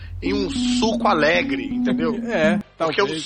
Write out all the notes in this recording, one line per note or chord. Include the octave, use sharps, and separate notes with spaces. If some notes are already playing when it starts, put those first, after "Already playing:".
Already playing: F#1 F2
C#4
B3
A#3
B3
C#4
B3
A#3
G#3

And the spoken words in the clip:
em um suco alegre, entendeu? É, Porque o talvez.